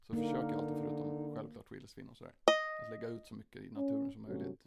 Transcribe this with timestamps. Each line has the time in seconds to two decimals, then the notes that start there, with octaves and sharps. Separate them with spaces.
0.13 D3 A#3 D#4
2.48 D#5
3.76 C#4
4.27 G2 C3 F#3 A3 C#4